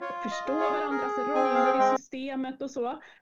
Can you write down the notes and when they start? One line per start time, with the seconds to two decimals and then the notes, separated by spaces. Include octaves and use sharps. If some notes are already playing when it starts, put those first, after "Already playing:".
0.01 F4 C#5
0.31 D#5
0.46 G#4
0.60 C#5
0.90 G#4 A#4
1.34 C4 G#5
1.44 G5
1.54 F5
1.65 G5
1.78 G#3 G5